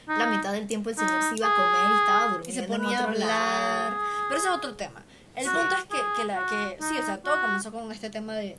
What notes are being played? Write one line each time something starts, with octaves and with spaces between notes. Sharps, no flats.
D#4
D#4
G#4
B4
G#4
F#4
G#4
F#4
D#4
F#4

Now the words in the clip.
la mitad del tiempo el señor se iba a comer y estaba y durmiendo se ponía a en otro hablar. lado. Pero ese es otro tema. El Sí. punto es que, que, la, que, sí, o sea, todo comenzó con este tema de...